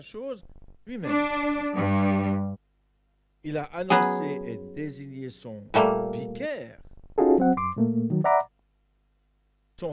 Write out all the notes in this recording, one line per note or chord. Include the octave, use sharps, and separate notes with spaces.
D4
G2
F#3 B3 C#4 G#4
A#2 G3 A3 A#3
C#4 D#4 F4 F#4 G#4 A4
F#3 C4 F#5
F#2 C6 D6
A#2 A3 A#3
D#3 F#3
D5 E5 F#5 A#5 B5 D6